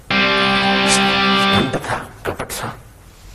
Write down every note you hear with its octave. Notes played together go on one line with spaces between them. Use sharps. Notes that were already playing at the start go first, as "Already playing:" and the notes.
G3 C4